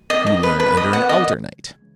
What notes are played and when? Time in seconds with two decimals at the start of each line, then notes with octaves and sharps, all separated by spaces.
0.10 D#5
0.27 D#5
0.43 B4
0.60 B4
0.77 D#5
0.93 F#5
1.09 D#5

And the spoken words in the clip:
who learned under an elder knight.